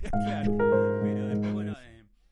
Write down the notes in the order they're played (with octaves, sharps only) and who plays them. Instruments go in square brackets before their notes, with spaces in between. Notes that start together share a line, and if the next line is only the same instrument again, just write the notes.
[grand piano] G#2 F5
G#2 G#4
A#4
G#2 C5
G#2
G#2